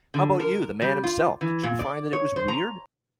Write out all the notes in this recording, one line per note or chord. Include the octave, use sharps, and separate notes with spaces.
D3
A#4
G3
F4
E3
A#2
D5
C#5
C5
A#5